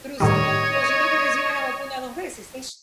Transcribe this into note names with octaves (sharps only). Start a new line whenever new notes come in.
A2 D#3 G3 C#5 D#5